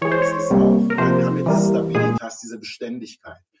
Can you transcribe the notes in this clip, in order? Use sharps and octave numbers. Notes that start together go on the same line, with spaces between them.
E3 G#3 C#5
C5
C#5
C3 G3 A#3
A#4
C3 F3 A#3 C5
E3 G3 A#3
A#2 G#3 G#4